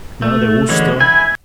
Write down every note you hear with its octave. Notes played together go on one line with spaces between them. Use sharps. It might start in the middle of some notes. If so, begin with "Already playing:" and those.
A3
D3 E3 F#3 G#3 C#4
E4 G#5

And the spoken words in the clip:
¿no? De gusto,